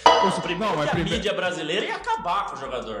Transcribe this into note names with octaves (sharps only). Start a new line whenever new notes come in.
E5 B5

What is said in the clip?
Não, Os- primeiro não, mas que a primeiro- mídia brasileira ia acabar com o jogador,